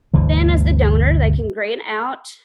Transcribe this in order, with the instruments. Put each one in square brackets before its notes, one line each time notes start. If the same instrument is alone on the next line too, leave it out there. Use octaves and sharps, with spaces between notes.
[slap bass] G1 D2 D3 E3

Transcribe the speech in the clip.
Then, as the donor, they can grant out